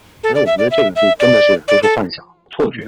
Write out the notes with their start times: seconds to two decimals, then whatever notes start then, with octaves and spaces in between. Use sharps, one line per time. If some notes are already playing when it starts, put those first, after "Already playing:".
0.23 A4
0.35 D5
0.46 E5
0.59 D5
0.71 E5
0.96 E5
1.20 D5
1.68 D5
1.83 A4